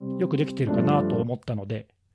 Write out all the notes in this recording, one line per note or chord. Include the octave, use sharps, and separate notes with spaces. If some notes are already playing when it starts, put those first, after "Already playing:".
Already playing: C3 G3 C4
G2 F3 A3 D4